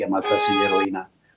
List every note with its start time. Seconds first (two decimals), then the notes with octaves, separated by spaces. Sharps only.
0.23 G#4 G#5